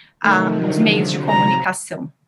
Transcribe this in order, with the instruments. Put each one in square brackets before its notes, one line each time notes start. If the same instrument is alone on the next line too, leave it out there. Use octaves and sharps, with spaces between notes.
[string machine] C3 F3 F#3 [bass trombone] D#3 [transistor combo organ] A3
[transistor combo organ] D3
[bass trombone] G#1 [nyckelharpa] A#5